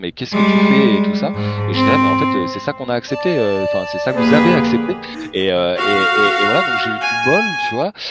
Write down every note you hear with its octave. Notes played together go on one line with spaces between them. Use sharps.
G3 G#3
G#2
C4
D5 A5
F2 D3 A#3 G4 G#4 B4
F#4 F5
G#5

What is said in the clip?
mais qu'est-ce que tu fais? Et tout ça. Et j'étais là, mais en fait, euh, c'est ça qu'on a accepté, euh, enfin, c'est ça que vous avez accepté. Et, et, et, voilà, donc j'ai eu du bol, tu vois.